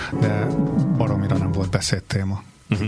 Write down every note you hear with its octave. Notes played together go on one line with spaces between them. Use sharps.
C#3 E3 A3 C#4 F#4
C#3 E3 A3 C#4 F#4
C2 C3 D#3
C2 C3 D#3
D#2 C#3 E3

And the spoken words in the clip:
De baromira nem volt beszédtéma uh-huh.